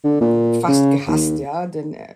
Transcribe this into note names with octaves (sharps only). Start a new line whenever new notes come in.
D3
A#2
C#3
D#2